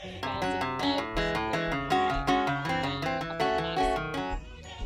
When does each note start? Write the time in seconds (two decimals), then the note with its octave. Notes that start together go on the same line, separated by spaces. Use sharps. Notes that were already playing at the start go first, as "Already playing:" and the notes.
0.23 C3
0.42 F#3 C#4
0.61 C3
0.79 F#3 C#4
0.98 A2
1.17 E3 G#3
1.35 A2
1.53 E3 G#3
1.72 C#3
1.90 G#3 C#4 F#4
2.10 C#3
2.27 G#3 C#4 F#4
2.47 C#3
2.65 E3 C4
2.83 C#3
3.02 E3 C4
3.21 E3
3.40 A3 C#4 F#4
3.58 E3
3.76 A3 C#4 F#4
3.96 D#3
4.14 F#3 C#4